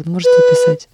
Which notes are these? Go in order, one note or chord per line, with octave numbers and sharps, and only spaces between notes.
B4